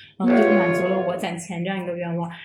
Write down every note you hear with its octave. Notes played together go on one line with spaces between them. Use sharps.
A1 E2 F4 C#5